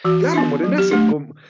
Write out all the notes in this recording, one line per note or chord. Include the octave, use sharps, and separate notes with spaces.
E3 F#4
B3 D4
F#3
G4
A3 D4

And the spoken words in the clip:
Claro, Morena es, com-